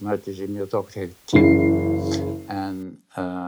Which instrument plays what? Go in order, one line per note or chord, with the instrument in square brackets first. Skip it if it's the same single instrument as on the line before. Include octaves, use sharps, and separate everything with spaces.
[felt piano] F#1 C#3 E3 C7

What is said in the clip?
maar het is inmiddels ook het hele team. En,